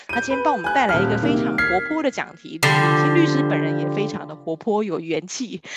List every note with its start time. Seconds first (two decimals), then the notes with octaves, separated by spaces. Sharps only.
0.09 G6 D#7
0.30 B4
0.64 G#5 F#6
0.89 D#1 F6
1.22 C3 D#3 A#3
1.58 F6 G#6 B6 C7
2.63 D3 F3 G3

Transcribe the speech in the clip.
他今天帮我们带来一个非常活泼的讲题，鼎新律师本人也非常的活泼有元气，